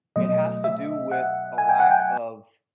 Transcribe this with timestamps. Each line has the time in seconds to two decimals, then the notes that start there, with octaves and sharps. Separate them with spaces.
0.16 B2 F#3 A3 D#5
0.64 E5
1.12 F#5
1.58 G#5
1.69 G5
1.80 F#5
1.91 G5